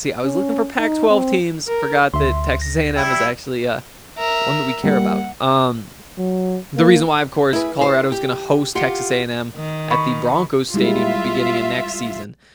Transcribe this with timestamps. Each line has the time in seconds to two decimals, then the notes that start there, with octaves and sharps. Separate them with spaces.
0.24 C#4
0.78 D#4
1.10 C4
1.67 A#4
2.14 D2 E5 C6
2.61 A#6
2.96 G3 E4 E5 G5
4.18 A#4 E5
4.84 G3 A#3 F#5
6.18 F#3
6.77 A#3
7.53 E4 G#4 B4
7.79 G4 C5
8.12 G4
8.75 F4 G4 F5 F#5
9.55 D#3
9.91 B5 C#6
10.74 G3 G#3 E4 F4 E5